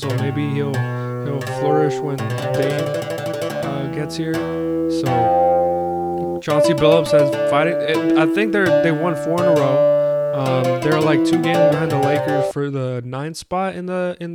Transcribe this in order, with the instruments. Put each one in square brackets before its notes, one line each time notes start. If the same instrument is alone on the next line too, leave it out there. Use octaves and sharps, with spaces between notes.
[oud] A2
B2
A2
B2
B2
C3
A2
B2
D3
C3
D3
E3
D3
E3
D3
E3
D3
E3
D3
E3
D3
E3
D2 D3
E2 E3
E2 E3
F2 F3
D4
E4
D4
E4
D4
E4
D3 D4
E3 E4
D3 D4
D3 D4
D3 D4
F3 F4
F3 F4
E4
F4
E3 E4
B3
C4
D3 D4
E2 E3
C3
D3
C3
D3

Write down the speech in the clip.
So maybe he'll he'll flourish when Dame uh, gets here. So Chauncey Billups has fighting. It, I think they're they won four in a row. Um, they're like two games behind the Lakers for the ninth spot in the in